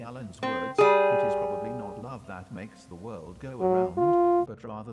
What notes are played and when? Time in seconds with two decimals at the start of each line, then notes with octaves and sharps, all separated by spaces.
0.43 C4
0.78 G3 G#4
3.60 F#3
3.98 F4